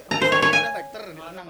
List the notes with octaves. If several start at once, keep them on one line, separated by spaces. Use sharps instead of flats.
A#5
C5
C#5
C#5
G#5